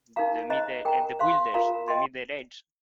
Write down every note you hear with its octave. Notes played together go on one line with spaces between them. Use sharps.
D#4 A#4 F5 A#5
C5 D#5 A#5
A#4 G5 A#5
C5 F5 C6
F4 A#4 F5 A#5
D#5 G5 C6